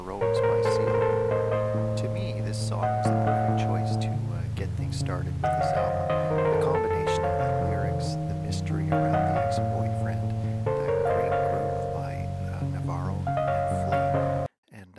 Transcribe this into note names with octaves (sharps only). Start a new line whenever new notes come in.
A2 A#4 C#5
C5
A2 A#4
A2 A4 C5
A2 C5
A#4
A4 C5
A2
A2 C5 D#5
A2 C5 D#5
A2
A2
A2
A2
A2
A2 D#5 F#5
A2 C#5 F5
A2 D#5 F#5
A2
A2
A2
C#3
F2
F2
C#3
C#3
F2
D#3 D#5 F#5
C#5 F5
F#2
C5 D#5
F#2
D#3 C5 D#5
D#3 A#4
C5
A#4
F#2 A4
F2 A4
A4
D#3
A4 C5
F2
C#5 F5
C3 C#5 F5
F2
D#3
D#3
F#2
F#2
D#3
D#3 C#5 F5
F#2 D#5 F#5
A2 C#5 F5
A2
A2
A2
A2
A2
C#3 A4 C5
F#2 A#4 C#5
F5
F#2 C5 D#5
C#3 C#5 F5
C#3
F#2
C#3
F#2
F#2
C#3
C#3
F#2
C#3 F5
D#5
F#2 C#5 F5
F#2
C#3 C#5 F5
C#3 C5 D#5